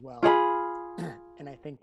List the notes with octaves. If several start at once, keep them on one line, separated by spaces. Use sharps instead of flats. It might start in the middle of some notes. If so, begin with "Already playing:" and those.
F4 G#4 F5 B5